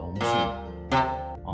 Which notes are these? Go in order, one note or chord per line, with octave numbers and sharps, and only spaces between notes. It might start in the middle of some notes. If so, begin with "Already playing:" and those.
A#2
C3